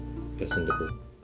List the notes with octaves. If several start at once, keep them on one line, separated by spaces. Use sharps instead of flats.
F#6
D#6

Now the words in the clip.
う。休んでこう。